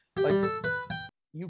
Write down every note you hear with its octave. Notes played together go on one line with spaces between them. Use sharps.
G4
G3
A4
B4
G5